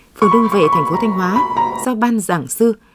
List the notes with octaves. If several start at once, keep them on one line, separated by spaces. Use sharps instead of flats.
C#6
B5
C#6
C#6
B5
A#5
B5
A#5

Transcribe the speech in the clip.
phường Đông Vệ, thành phố Thanh Hóa do ban giảng sư